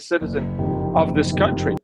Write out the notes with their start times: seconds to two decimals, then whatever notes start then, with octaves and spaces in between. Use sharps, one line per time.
0.21 F#1
0.58 F2 C3 D#3
0.96 F#1
1.33 F2 C3 D#3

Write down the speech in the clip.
citizen of this country.